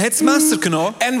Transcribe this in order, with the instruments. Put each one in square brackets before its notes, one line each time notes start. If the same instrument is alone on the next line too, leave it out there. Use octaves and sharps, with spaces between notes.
[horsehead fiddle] D#4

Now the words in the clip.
hat das Messer genommen. And